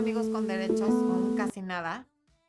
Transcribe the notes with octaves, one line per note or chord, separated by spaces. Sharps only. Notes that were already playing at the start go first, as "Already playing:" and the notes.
Already playing: A3
A3
B3